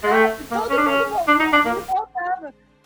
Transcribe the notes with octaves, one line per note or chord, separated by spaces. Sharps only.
G#3
A3
A#3
C#4
D4
C#4
D4
D#4
D4
A#3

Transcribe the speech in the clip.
E todo mundo mo- morria e voltava.